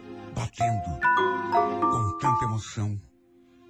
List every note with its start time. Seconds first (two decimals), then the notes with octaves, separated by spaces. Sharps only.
0.60 F5
1.02 B5 F#6 A6
1.17 F4 F#4 D6
1.52 G#4 F5 A#5
1.82 E4 D6
2.24 F4 A5 D6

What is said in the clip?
batendo com tanta emoção.